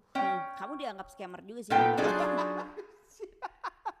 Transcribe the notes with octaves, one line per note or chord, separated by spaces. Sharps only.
C#4 G5
A#2 B3 D#4 A4 G5
F#3 D4 D#4 F4 G#4